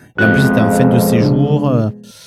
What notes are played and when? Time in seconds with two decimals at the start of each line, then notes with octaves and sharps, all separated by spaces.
0.18 F2 B2 F3 G#3 F#4 F#6
1.21 C#3 G3 D4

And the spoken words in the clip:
Et en plus, c'était en fin de séjour. euh,